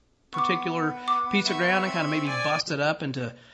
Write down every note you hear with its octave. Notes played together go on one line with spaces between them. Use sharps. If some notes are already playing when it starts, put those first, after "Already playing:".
B3 C#6 D6
D6
E5 C#6
C4
D5 G#5 D#7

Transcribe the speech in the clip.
particular piece of ground and kind of maybe bust it up into